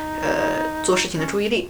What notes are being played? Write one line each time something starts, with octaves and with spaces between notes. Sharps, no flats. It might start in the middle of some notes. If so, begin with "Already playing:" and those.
Already playing: D#4
C#4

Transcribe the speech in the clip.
呃做事情的注意力。